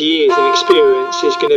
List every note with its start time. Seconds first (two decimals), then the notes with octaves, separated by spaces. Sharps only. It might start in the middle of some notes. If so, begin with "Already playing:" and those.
0.29 F4
0.64 F4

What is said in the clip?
years and experience is going